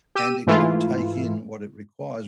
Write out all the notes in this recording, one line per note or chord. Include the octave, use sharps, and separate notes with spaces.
G4 E6 D#7
G#2 E3 A3 E4 F4